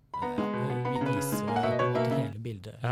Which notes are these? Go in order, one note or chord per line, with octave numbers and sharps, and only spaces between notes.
B5
B3 A#5
G#3
B2
B3
B3 B5
A#5
C#3 B4
C#3
G#3
A#3 G#5
F#5
B2 E5
D#5
B2 C#5
A#3 E5
C#3 E5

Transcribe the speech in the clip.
ja, eh, Vise på en måte hele bildet Ja.